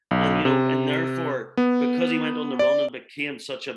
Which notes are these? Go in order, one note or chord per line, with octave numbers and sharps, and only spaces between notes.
B1
C3
B3
D5